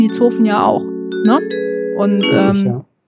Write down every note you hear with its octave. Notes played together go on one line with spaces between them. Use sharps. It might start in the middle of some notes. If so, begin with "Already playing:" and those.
Already playing: F#3 A3 C#4
F#4 A4
F#4
G#4
A4
G#4 B4
A3 C#4 E4